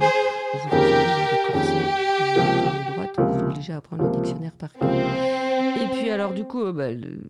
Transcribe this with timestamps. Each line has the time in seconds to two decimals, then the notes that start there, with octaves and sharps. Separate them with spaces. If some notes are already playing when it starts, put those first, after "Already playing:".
Already playing: G#4 C5
0.71 F2 D#3 A#3 C#4 G4 G#4 A#4
1.53 F2 D#3 A#3 C#4 G4 G#4
2.35 C#2 C3 F3 A#3
3.18 C#2 C3 F3 A#3
3.99 C#2 C3 F3 A#3
4.81 C#2 C3 F3 A#3 C4